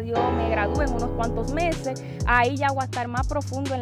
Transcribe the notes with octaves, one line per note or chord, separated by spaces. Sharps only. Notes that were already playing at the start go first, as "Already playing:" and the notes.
E2 C#3 E3 G3 A4 C5